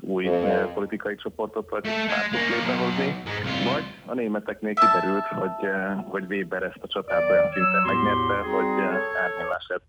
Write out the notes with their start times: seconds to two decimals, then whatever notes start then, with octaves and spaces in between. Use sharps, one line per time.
0.25 F2
1.85 A3 A4
2.08 G#3
2.33 A#3 C#4
2.63 B1 B2
3.26 G#2 G#3
3.43 C2 F4
4.77 E5 A5
7.08 E2 D#3 F#3 D5
7.53 F#3 C#5 E6
7.85 E2 A2 B3 F#4 G4 C6
8.41 G3 C4 D#4 F#4 G#4
8.90 A4 C#5